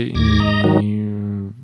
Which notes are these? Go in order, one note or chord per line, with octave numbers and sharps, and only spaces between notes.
D#2 D6 G#6 A#6
D#5 A#5
D#3 F#3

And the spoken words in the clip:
i